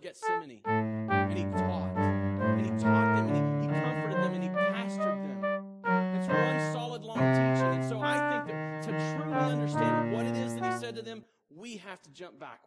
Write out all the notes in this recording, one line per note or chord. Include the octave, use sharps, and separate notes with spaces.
A4
A2 A4
G2 G4
F#2 A4
G2 A4
A2 C5
A2 A#4
D3
D#3
F#3 C5
G3 D5
D#5
D5
F#3 A#4
D#3 C5
C3
C5
D4
D#3
D#3
D3 C4
A#2 D#4
F#4